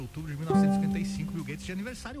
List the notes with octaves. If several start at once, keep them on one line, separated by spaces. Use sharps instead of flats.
G3 G4